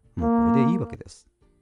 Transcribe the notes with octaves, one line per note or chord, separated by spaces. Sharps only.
A#3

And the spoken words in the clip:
もうこれでいいわけです。